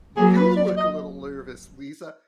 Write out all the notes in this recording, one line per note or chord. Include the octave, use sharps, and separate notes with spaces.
F#3 A#3 G#4
B4
D5
D#5